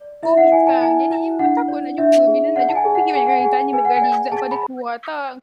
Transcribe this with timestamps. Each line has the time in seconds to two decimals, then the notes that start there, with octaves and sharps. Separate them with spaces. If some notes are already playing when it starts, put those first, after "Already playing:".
Already playing: D5
0.23 E4 E5
0.37 F#5
0.52 E4 G#5
0.67 A5
0.81 E4 G#5
1.10 E4
1.39 D4 F#5
1.68 D5
1.98 D4 E5
2.27 G#4
2.56 D5 F#5
2.69 A5
2.75 G#5
2.85 G#4
2.95 F#5
3.15 G#4 G#5
3.27 F#5
3.39 G#5
3.44 G#4
3.73 B4 G#5
3.85 F#5
3.95 G#5
4.02 D5
4.32 G#4 A5
4.51 B5